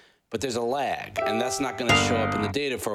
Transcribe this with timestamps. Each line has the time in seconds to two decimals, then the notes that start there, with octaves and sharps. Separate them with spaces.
1.18 G4 E5
1.89 G1 A#3 F5 D#6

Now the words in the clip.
but there's a lag, and that's not going to show up in the data for